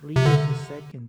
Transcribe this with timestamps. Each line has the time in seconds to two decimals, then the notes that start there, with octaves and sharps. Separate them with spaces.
0.16 C3
0.26 D3